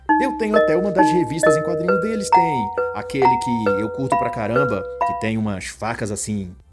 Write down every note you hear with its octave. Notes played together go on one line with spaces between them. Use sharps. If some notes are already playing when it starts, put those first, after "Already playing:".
D#4
A#4 D#5
D#4
A#4 D#5
B4
F#5 A#5
B4
F#5 A#5
B4
F5 B5
B4
F5 B5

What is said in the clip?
Eu tenho até uma das revistas em quadrinho deles, tem aquele que eu curto pra caramba, que tem umas facas assim